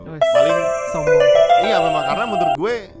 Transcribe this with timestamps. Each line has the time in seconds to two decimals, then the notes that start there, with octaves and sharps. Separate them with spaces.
0.21 E5
0.35 D5
0.49 C5
1.07 B4
1.20 D5
1.35 E5
1.50 F5
1.64 G5